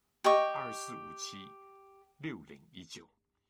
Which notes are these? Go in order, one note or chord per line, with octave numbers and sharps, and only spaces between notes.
G4 D#5 C#6